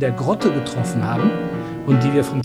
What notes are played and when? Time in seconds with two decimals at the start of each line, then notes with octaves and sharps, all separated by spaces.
0.02 C3 F#3
0.27 C#3
0.40 A#3 D4 G4 B4
0.77 F3 F#3
0.97 E3
1.15 D#3 A#3 D4 G4 B4
1.35 C#3
1.53 A#2 E3
1.71 A#2
1.78 B2
1.91 A3 C#4 F#4
2.04 C#3